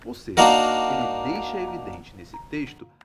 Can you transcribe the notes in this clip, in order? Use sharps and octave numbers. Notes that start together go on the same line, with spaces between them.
A#3 D4 D#4 F#4 A#4